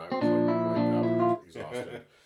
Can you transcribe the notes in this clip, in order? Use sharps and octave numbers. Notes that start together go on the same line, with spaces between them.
C4
A#2 F3 D4
E4
A#2 F3 D4
E4
F4